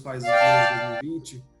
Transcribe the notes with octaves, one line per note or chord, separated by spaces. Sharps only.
D5 F5 G5 A5 F6